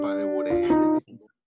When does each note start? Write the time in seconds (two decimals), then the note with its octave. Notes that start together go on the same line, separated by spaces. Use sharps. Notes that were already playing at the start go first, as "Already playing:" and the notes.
Already playing: D4
0.50 F4
0.70 D#4